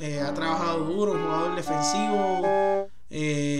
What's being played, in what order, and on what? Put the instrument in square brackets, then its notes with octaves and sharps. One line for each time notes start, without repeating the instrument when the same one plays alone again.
[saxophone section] G2 C#4 D4
D4 F#4 G#4
[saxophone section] D4 [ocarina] F#5
[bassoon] G3 [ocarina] G#5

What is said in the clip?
ha trabajado duro, un jugador defensivo,